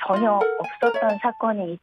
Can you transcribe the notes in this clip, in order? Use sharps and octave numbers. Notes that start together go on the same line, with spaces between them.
F4 D#5
A4 A#4 F#5
G#5
A#4 A#5
C#5 E5
A5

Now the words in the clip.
전혀 없었던 사건이기